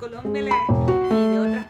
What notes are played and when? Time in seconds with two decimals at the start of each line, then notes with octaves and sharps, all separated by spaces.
0.25 G#3
0.51 B5
0.69 E1
0.88 F#4
1.11 A3